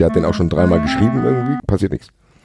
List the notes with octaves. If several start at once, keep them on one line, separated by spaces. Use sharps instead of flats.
A3
G#3
G#3
A3
C4
A3
B3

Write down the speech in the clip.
Der hat den auch schon dreimal geschrieben irgendwie, passiert nichts.